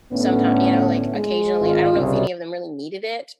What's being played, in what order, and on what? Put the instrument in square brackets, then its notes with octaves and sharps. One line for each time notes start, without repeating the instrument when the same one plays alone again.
[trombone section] A2 D3 C#4 [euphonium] B3
[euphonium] G#3
[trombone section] G#1 F4
C2 C#3